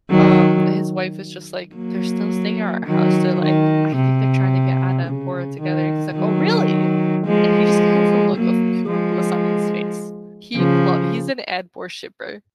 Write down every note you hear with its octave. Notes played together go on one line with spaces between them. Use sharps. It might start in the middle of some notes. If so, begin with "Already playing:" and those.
D#3 F#3
F#3 A#3
D#3 F#3
D#3
C3
C#3
D#3
D#3 F#3
F3 G#3
F#3 A#3
F3 G#3
C#3 F3